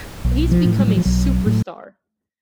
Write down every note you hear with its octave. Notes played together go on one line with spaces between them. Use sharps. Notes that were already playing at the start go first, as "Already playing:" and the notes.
B1
F3
A2
G3
F#3
F3
B1 F#3
A2